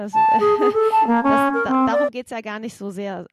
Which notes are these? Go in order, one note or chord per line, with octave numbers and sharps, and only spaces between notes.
A5
G#4
G#4
A4
A5
A#3
C#4
A#4
C4
D5